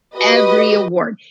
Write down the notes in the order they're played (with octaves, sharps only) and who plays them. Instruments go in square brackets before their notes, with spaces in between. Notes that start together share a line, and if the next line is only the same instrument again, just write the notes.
[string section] F#4 G4 B4 D#5